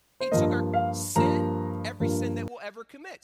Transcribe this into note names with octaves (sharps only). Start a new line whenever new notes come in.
C5
G2 F3 A#3 D#5
F5
G2 F3 A#3 A#5
G2 F3 A#3